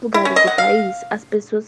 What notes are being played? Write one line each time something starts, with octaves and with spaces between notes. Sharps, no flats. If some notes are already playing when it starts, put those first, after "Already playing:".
E4
C#4
D#5
F#5
F5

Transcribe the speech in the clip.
lugares do país, as pessoas